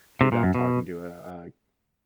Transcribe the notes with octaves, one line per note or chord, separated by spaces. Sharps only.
C3
A#2
F#2
B2